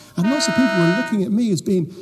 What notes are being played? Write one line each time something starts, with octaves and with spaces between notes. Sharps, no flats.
D#4 E4 F#6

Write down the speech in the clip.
And lots of people were looking at me as being